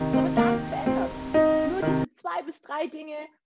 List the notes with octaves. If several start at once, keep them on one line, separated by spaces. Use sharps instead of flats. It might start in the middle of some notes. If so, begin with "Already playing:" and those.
Already playing: C3 D#3
C4
A#3
C4
D#4
C3 D#3